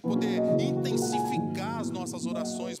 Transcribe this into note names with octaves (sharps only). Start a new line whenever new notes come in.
B2 F#3 A#3 B3
C#4
F#4
D#5
E2 C#3 F#3 A#3 D#5
F#4
F#4
A#2 G#3 A#4
F#5
G#5
G#5
G#2 D#3 F#3 A#3
E2 B2 A#3
B2 F#3 A#3
D#5
F#5
E5
B4